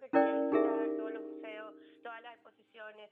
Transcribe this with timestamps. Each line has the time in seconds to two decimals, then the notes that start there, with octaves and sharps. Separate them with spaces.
0.13 C#4 E4 A#4 D5 G5
0.52 D#4 G4 G#4 A#4 E5